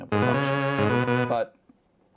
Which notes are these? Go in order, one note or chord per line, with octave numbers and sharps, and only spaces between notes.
G#2
B2
C#3
G#2
B2
B2